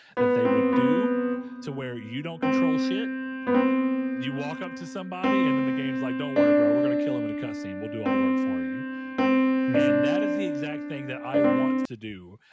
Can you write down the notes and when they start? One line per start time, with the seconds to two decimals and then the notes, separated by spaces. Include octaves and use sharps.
0.17 B3
0.45 C4
0.73 B3
2.42 C4
3.47 B3
3.54 C4
5.24 C4
6.36 D4
8.06 C4
9.18 C4
9.74 D4
11.34 D4
11.44 C4